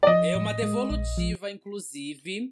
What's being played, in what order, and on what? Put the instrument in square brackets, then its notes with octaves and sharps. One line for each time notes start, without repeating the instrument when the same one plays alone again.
[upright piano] D5
[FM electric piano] F3 [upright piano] D#5
[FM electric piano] A2
G#3
A#1
F3